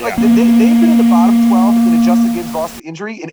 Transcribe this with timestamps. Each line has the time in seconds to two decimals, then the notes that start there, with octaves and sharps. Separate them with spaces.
0.18 A#3 B3